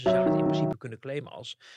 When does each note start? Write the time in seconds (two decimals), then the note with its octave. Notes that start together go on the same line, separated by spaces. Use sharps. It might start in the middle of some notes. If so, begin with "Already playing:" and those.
0.06 F#3 E5
0.26 D#3
0.46 D#3